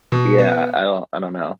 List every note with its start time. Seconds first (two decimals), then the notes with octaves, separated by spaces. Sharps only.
0.12 B2
0.38 B3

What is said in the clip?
Yeah, I don't, I don't know.